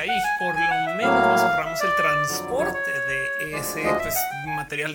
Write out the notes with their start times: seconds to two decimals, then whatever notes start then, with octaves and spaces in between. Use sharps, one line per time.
0.08 F#5
0.24 G#5
0.39 G#5
0.56 G#5
0.71 F#5
0.87 E5
1.02 A2 F#3 A#3 F5
1.66 E5
1.80 D5
2.28 F2 D3 F#3
2.59 C#5
2.74 C#5
3.53 D2 D3 F3 G#3 D5
3.84 D#5
3.99 E5
4.16 F#5
4.31 G5
4.47 G#5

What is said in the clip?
ahí. Por lo menos nos ahorramos el transporte de ese pues, material